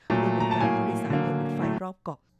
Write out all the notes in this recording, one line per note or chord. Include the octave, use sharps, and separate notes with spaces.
A#2 F#3 A3
A#5
A5
A2 F#3 A#3 G#5
D3 F#3 A#3
A2 F#3 A3